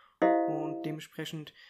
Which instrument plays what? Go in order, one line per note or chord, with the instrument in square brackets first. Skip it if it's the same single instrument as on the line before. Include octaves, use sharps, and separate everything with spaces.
[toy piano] E4 G4 A4 C5 D#5 F5